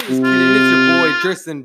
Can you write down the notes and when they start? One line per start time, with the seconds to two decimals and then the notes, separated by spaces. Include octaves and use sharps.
0.09 C3
0.24 F4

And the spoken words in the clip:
just kidding. It's your boy, Jerson